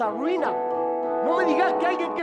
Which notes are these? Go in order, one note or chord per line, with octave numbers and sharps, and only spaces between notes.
E3
B3 E4 A4
E3
B3 E4 A4
G#3
D#4 A4 C#5
G#3